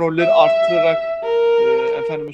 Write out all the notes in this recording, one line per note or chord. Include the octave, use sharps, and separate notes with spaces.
E5
A#4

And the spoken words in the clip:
roll'leri arttırarak e, efendime